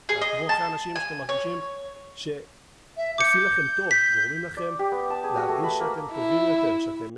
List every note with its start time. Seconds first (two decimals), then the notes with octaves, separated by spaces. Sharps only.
0.09 G#4
0.21 D#5
0.49 A5
0.96 G#5
1.29 C#5
2.96 E5
3.18 D6 G6 C#7
3.91 G6 B6
4.57 D5
4.79 G4
4.92 B3
5.10 A5
5.24 G#4
5.37 F#4
5.49 A3
5.64 B5
5.80 A#3
6.13 E4